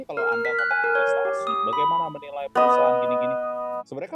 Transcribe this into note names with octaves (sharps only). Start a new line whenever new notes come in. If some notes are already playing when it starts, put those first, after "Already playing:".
A#4
F6
B6
F#6
G#5
A#4
C#5
G4
D#6
B5
B3 D#5